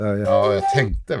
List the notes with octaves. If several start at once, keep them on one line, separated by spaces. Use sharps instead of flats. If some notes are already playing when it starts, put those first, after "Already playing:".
C#5
G4
G5
G4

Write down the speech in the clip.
Jag, jag, Ja, jag tänkte väl.